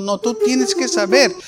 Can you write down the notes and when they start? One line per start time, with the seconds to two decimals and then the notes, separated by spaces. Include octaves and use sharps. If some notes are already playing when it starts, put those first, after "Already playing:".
0.23 A4
0.40 G#4
0.58 G4
0.75 F4
0.92 F4
1.10 F#4